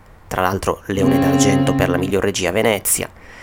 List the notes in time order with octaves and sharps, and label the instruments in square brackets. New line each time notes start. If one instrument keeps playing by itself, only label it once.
[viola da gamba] C#3 C4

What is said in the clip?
tra l'altro Leone d'Argento per la miglior regia a Venezia,